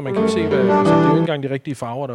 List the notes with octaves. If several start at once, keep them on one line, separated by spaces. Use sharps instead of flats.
G3
F#2 A3
F#2
F#2 G3
D4
E3 D4